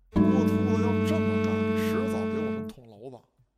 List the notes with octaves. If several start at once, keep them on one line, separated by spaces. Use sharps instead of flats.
G2 F#3 G#3 A3 D4 D#4